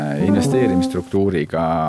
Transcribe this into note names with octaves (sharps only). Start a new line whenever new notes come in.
F#3
D4
B3
C#3
C4